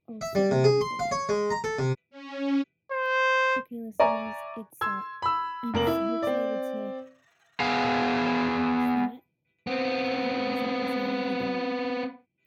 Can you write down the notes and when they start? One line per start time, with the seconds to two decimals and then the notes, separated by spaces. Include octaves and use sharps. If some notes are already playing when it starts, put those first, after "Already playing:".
0.21 E5
0.35 G3
0.51 C3
0.64 G#4
0.81 C6
0.99 F5
1.11 C#5
1.29 G#3
1.50 A#5
1.64 A4
1.79 C3
2.10 C#4
2.92 C5
4.00 D5 E5 G#5 A#5 C#6 D6
4.81 C6 E6 G#6
5.22 B5 E6
5.74 F1 A#3 A#4 F#7
5.87 E4
6.22 C4 D5
7.60 B3 G#4 F5
9.67 B3 C4